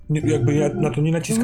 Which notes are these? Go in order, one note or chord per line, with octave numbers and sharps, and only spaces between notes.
A#2 F4
A#2
G3
G3
A3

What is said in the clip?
Nie, jakby ja na to nie naciskam.